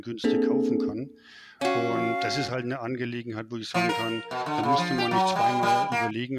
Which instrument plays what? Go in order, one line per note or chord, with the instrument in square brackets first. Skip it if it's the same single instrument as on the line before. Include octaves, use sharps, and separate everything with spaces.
[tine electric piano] A#3 C4 D4 G#4 A4
[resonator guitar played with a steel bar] C#4 F#4 [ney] F5
[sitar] F3
A#4
B2
D3
C#3
F3
G4
F#3
G3
G3
A#3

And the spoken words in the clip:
günstig kaufen kann. Und das ist halt eine Angelegenheit, wo ich sagen kann, da musste man nicht zweimal überlegen,